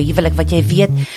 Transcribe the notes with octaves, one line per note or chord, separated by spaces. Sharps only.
A1
D#2
G#2
D3
C#3